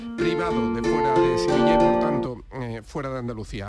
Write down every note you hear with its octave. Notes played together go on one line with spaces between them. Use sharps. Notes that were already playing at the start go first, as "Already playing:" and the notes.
Already playing: A#3
F4 A4
A#3
F4 A4
F3
A#3 D4 G4
F3